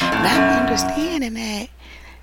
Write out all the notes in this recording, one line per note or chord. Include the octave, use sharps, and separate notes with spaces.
F2
A2
B2
F#2